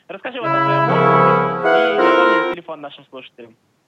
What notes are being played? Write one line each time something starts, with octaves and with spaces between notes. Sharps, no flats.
C#3 E4
C2 C#3 F3 B3 C#4 E4
E4 G#4 B4 F5 F#5
C4 E4 F4 A4 A#4